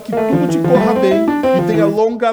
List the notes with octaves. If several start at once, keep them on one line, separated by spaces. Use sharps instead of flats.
A#3
A3
F3
E3
F3
G3
A3
C4
E4
D4
C4
F3
E3